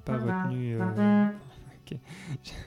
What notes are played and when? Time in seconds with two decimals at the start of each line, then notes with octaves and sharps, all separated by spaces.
0.08 A3
0.26 F#3
0.78 F#3
0.96 G#3